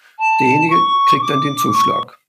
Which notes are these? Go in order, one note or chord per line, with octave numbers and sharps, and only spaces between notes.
A5
C#6
D6
C#6